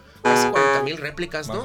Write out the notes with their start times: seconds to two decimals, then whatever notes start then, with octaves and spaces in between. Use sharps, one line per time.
0.24 B2 G#4
0.55 C#3 G#4